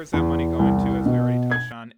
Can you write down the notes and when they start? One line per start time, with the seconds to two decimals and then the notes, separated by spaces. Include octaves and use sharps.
0.13 E2
0.59 C2
1.06 B2
1.51 G#6